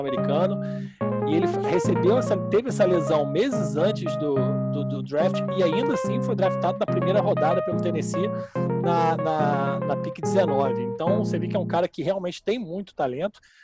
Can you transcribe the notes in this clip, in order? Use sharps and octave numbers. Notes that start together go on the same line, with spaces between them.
C#5
C#3 G3 D#5
A#2 G#3 C#5
C5
G#4
G4
F4
G4
G#4
A#4
A#2 F3 G#3 C5
A#4
C5
D#5
C#5
C#3 G#3
D#5
C#5
D#5
C3 D#3 G#3 D#5
D#5
D#5
C3 G3 D#5
C#3 G3 C#5
D#5
C#5
C#5
A#4
A#4
C5
C3 G3
C#5
C3 F3 G#3 D#5
C#5
C5
D#5
C#5
D#5
A#2 F3 G#3
C#5
C3 F3 G#3 C5
A#4
G4
A#4
C#5
C3 F3 G#3 D#5
C#5
C#5
C5
A#2 G3 G#4
A#4
G#4
A#4
A#2 F3 G#3 C5